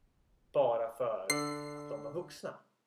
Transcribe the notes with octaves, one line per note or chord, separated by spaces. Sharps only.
D3 C7